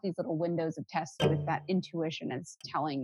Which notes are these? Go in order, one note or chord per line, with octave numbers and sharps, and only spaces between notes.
F#2 D3 C5